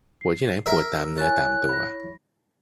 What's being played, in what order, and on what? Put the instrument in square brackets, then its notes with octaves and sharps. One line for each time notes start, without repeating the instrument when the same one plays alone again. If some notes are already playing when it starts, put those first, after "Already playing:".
[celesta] C7
[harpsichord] A#4 E5
[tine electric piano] E4 C#5 [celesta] G#5 A6 [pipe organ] F#6
[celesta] B5 A#6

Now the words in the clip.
ปวดที่ไหนปวดตามเนื้อตามตัว